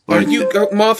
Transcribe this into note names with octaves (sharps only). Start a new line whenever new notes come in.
D#4
D4
C5
D5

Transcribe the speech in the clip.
Are you Moth?